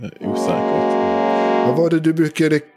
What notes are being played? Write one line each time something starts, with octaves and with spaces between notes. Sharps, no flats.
F#3 G#3 A#3 C#4 F#4